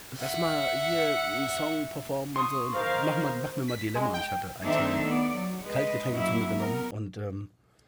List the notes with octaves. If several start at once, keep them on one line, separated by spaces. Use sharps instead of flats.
E5 F#5
C6 C#6 D#6
D#3 A#4 C5 F5
B6
G#3
G5
D#3 A3 C4 D4 D#4 E5
B3 D5
F#3
G#3 B4 D#5
F#2 F#3 A#3 E4
B3 A#4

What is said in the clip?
lass mal hier einen Song performen und so und mach mal, mach mir mal Dilemma. Und ich hatte ein, zwei Kaltgetränke zu mir genommen und ähm,